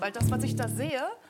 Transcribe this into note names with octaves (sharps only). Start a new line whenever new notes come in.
A2 D3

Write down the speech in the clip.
Weil das, was ich da sehe